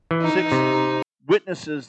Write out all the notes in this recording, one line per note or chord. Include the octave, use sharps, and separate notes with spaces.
E3
D#4
C3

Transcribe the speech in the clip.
Six witnesses